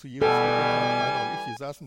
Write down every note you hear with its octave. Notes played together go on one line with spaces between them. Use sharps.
B2 E3 G3 A4 G#5